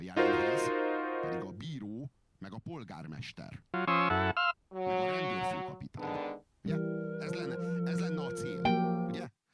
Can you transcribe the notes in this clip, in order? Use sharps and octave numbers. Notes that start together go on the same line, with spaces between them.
D#4 F4 F#4 A#4 C5
F#3 F4
F3 C#4 C6 C#6 D#6 E6
F#2 E4 A4 F#5
F5 C6 E6 F6
F#3
D3 D#3 G#3 B3 D4
E3 G3 A#4
F3
F#3 A#3 G4 G5